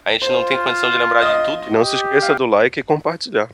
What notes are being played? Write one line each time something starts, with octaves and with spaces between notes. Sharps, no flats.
F4 C5
D#5
G4
F5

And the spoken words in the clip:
A gente não tem condição de lembrar de tudo. E não se esqueça do like e compartilhar.